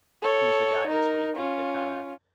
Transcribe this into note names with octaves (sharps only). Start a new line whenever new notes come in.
A4 C#5
D#4 A#4
C#4 F4